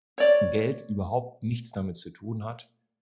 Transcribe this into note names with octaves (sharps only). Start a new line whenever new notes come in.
C#5 D5